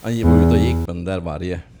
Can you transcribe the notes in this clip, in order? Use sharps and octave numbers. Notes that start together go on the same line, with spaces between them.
E2